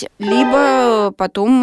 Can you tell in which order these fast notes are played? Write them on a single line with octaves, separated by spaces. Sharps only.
A5 G4 D#5 G5 B4